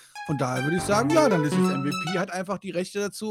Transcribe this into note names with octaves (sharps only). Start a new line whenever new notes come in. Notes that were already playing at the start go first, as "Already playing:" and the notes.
G#5
G5
G1
C#3
A4
B4
F#3
E6
E6
F#5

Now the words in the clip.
von daher würde ich sagen, ja, dann ist jetzt MVP, hat einfach die Rechte dazu